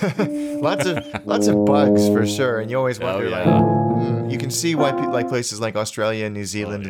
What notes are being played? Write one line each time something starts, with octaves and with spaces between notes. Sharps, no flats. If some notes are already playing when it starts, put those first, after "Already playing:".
D4
G#2
A2 D3 E3 F3 G#5
A#2
C4 F4